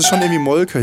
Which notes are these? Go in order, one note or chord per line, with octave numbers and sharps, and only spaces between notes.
F#5
G5
A5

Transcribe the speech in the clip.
ist schon irgendwie Molke,